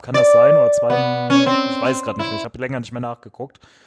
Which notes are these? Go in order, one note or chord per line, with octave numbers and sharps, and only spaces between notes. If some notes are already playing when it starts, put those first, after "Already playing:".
D5
B3
C#4
C4
E4